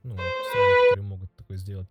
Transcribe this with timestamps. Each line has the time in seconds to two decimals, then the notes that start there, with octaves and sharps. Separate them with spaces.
0.18 C5
0.49 B4